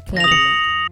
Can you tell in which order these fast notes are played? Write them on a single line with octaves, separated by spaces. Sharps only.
A#6 F7 D#6 F#7 C#7